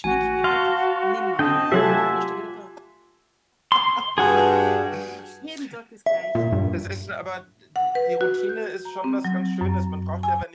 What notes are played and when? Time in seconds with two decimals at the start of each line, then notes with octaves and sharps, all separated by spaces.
0.04 A1 F#4 G#5
0.44 F5 A5 C6
1.39 D3 C4 D#5 G5 A5
1.72 C3 F#3 A3 F4 G4 E5 F#5 G#5
3.72 C6
4.18 G2 F#4 G#4
6.06 E5
6.35 A#2
6.52 G2
7.76 F#5
7.95 B4
8.21 F#4
8.49 G6
8.85 A#5
9.04 C4
9.25 F#3
9.61 F#2
10.23 G#5